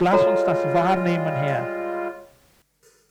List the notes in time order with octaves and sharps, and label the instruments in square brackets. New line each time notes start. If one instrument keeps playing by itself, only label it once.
[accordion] G3 G#3 F4 [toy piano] F#4 A4 A#5 [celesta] C#5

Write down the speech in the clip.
lass uns das wahrnehmen, Herr.